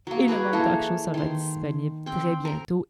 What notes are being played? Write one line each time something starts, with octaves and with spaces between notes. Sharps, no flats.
F#3 A#3
F#4 G#4 A#4 B4
E3 A#3 G#4 A4
D#3 C6
C4 G5
A#4